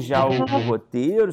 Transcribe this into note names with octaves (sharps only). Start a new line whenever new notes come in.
A#2 F3
F#3
C3
C4
A#2 C#4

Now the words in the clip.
já o, o roteiro,